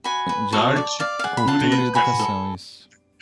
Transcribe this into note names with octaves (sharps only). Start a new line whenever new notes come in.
F#4 G#5 B5
B4
F#4 A5 C#6
D5
D5 F5
F5
G#4 F#5
B5
F4 F#5 A5
B4
F#4 G#5 B5
A4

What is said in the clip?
entre arte, cultura, e educação. educação. Isso.